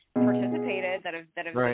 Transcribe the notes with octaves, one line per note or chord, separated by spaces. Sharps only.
B2 G#4
G#4